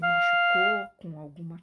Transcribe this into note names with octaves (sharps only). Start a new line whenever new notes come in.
F5